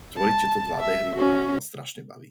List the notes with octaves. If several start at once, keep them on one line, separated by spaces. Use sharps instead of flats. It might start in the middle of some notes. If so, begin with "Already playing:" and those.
A5
E5
C#4 F#4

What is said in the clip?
Tvoriť tieto 2D hry ma, ma strašne baví.